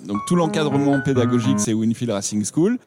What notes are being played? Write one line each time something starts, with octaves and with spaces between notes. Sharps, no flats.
C#6
G#3
C#3
F#6
B2
G#2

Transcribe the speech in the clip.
Donc tout l'encadrement pédagogique, c'est Winfield Racing School.